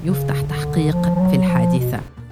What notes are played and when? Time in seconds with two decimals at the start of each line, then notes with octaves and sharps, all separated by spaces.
0.03 C#3
0.47 D3
0.91 F3
1.16 F3
1.20 F#3
1.49 F3
1.78 B2